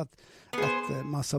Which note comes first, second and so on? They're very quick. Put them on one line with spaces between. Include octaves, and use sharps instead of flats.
B3 G#4 C5